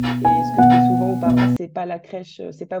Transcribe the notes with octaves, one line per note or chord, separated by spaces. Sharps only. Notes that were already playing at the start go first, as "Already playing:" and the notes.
Already playing: B2
G#5
B2 F#5
B2